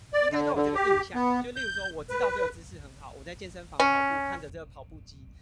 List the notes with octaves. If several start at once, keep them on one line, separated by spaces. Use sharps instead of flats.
D5
D3
D3
G4
B3
G6
B4
C#4